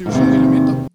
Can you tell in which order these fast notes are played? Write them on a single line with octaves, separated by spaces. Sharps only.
G#2 A#3 E2 C3 D#3